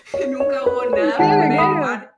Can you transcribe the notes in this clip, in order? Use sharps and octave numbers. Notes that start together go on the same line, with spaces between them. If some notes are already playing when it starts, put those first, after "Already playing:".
C#5
C#5
B4
C#5
D#3 G#3 D#4 F#5 A5
B5 D#6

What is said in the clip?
nunca hubo nada fuera de lugar.